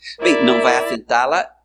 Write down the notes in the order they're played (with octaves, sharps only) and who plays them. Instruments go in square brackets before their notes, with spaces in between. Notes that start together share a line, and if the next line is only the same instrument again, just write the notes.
[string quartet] E4 D5 E5 [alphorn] A#4